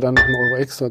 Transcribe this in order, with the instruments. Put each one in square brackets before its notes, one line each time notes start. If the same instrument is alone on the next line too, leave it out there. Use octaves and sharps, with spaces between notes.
[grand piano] A6